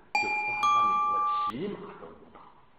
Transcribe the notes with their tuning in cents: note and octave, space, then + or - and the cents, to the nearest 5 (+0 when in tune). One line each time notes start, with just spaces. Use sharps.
G#5 +20
D6 +0